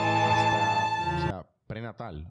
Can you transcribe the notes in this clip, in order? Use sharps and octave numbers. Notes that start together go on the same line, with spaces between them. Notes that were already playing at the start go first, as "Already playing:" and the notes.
Already playing: A2 E3 G#3 A5
E2 C#3 F3